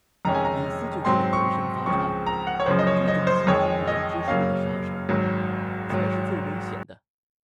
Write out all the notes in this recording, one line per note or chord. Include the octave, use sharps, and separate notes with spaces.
F2 C3 D#3 G#3 C#4 A#5
G#5
A#5
G#2 F#3 C4 C6
C#6
C#2 C#3 F3 C4 C#6
A#5
F#5
C#5
F#1 F#2 C#3 F3 C5
D#5
C#5
D#5
C5
F2 D#3 G#3 C#5
D#5
F#2 C#3 F#3 A#3 C#4 F5
G#1 G#2 F#3
G#1 G#2 F#3